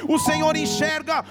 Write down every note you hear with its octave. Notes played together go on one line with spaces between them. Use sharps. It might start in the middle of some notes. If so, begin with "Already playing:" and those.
B5
E2 F#5 A#5
G#3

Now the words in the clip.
O Senhor enxerga